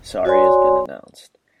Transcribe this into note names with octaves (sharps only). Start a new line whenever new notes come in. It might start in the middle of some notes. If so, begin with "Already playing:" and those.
F#4 C#5 D5 G#5 C6